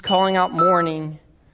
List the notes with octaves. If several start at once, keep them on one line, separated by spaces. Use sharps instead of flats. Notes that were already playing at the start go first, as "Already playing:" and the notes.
F#7
E6